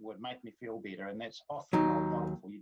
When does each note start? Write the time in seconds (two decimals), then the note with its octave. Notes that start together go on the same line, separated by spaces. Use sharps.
1.73 D#2 F#3 D#4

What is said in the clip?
would make me feel better. And that's often not helpful. You